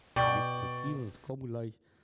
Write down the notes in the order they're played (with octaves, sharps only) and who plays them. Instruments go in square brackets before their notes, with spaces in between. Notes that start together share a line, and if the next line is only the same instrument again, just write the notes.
[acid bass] B2 [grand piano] D5 G5 C#6